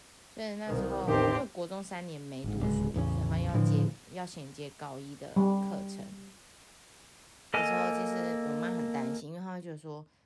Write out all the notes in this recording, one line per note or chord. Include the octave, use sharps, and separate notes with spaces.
C2 D#3
A1 E2 D#3 C4 G4
G#1 G#2
D1 C#2 G#3
A1 E2 C#3 C#4
A2 D3 E3 F3
G3
A#3 A4 D#5 G#5 F6